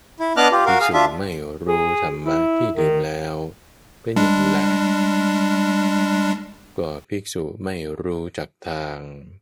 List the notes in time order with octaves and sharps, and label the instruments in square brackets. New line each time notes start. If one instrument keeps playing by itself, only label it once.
[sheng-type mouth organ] E4
B3 D4 D#5 D6 F6 F#6
F4 G4
F#4 A#4 F5
G#4 F5
D4 F4 E5
[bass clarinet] G#4
E4
D#3
[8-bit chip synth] G3 G#3 D4